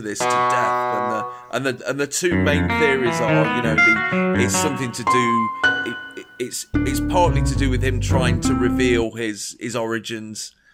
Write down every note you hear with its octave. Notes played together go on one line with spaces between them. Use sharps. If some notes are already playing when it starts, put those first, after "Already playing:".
B2
F#2
F2
A#3
E3
D#3
B3
D#2
F5
F#4
F#3
G2
F#3
C6
F#6
D1 D4
B1 C#3
G1
F#1 G2 D3 E3
D1 C4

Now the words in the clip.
this to death, and the and the and the two main theories are, you know, the it's something to do. It, it, it's it's partly to do with him trying to reveal his his origins